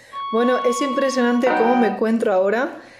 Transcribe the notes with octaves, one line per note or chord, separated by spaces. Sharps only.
C#6
F#3 B3 D#4 G5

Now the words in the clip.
Bueno, es impresionante cómo me encuentro ahora.